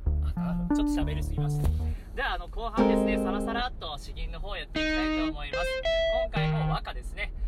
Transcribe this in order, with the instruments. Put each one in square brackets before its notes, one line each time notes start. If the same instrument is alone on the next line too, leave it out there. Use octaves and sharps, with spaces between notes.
[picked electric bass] D2
F3
D4
D2
D1
D3
D#2
D#2
[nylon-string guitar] G#3 C4 G4 A4 A#4
[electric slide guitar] D#4
C5
E5
D#3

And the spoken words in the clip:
あ、7分。ちょっと喋りすぎました。では、あの、後半ですね、さらさらっと詩吟の方をやっていきたいと思います。今回も和歌ですね。